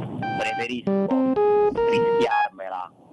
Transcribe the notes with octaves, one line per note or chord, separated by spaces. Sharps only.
G5
G3
C4
G#4
A#4
G#5